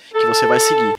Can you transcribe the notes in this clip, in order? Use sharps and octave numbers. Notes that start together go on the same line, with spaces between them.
A4